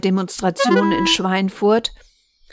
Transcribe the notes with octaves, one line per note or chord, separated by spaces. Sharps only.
C#5
B3
F4
B4
E4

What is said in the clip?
Demonstration in Schweinfurt,